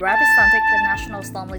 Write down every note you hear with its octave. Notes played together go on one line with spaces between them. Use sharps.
A5